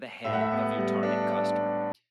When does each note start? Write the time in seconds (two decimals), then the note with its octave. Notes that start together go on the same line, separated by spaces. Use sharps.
0.24 A2 E5
0.33 F#5
0.41 E5
0.51 B3
0.77 G3
1.03 D4
1.30 D4